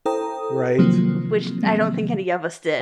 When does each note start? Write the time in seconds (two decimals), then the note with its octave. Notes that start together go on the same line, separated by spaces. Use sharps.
0.06 E4 A4 C5 G5 A#5 D#6
0.78 C3 D#3 F3 F#3 A#3 C4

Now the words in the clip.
right? which I don't think any of us did.